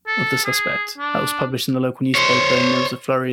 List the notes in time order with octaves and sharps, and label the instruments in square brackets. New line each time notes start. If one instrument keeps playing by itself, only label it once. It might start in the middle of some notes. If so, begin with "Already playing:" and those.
[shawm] A4
G#4
D4
[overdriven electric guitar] C5 C#5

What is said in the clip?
of the suspect that was published in the local newspaper, and there was a flurry